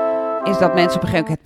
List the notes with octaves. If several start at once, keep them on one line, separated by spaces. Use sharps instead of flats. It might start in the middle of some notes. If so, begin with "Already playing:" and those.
Already playing: C4 E4 A4 E5
C4 E4 G4 C5 E5
A3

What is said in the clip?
is dat mensen op een gegeven moment